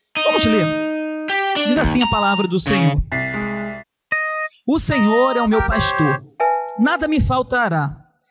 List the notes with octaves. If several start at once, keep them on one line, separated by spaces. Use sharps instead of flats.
D#4
G4
D4
D#2
A#5
C#3
C2 A6 B6 C7
G#3
D#5
D#5 A#5
G4 A#4 G5
G4 C5 C#5
B4 E5 G#5 A5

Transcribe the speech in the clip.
Vamos ler. Diz assim a palavra do Senhor: O Senhor é o meu pastor, nada me faltará.